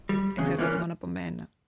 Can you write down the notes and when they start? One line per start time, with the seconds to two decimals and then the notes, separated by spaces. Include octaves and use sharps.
0.09 G3
0.38 E2 C#3
0.59 A#2 E3 A#3 C4 C#4